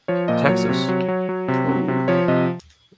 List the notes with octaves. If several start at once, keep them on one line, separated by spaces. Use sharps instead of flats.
F3 C#5
A#2 D#5
F#3 C#5
C3
F#3
F#3
F#3
C3
F#3
C3
F3 C#5
C3 D#5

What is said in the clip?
Texas. Ooh.